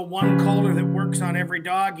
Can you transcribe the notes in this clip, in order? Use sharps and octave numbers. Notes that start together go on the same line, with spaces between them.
C#3 F3 C#4 G4 B4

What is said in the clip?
one collar that works on every dog.